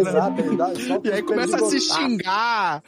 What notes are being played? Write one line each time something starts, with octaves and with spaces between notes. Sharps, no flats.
F#3
C4
C#4
F4
F4
D#4
F4
D#4
F#4